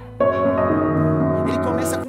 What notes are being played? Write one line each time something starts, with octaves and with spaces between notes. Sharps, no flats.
F#2 C#5
F#2
D#5
D#3
F#2
F#2
F#2
E3